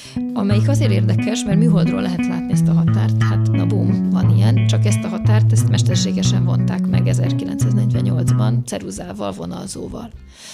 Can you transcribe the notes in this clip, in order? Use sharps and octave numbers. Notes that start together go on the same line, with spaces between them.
B3
A2
A2
B3
E3
B3
B3
E3
A2
A2
C#4
F#3
A2
A3
A3
A2
B2
F#3
B2
F#3
B2
C#4
B2
B2
B2